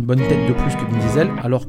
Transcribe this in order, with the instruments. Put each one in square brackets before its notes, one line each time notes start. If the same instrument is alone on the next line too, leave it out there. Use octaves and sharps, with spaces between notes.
[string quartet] A2 F3 A#3 C#4 A#4
D#3 G3 B3
C3 D#3 G#3 B3 B4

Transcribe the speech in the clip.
bonne tête de plus que Vin Diesel, alors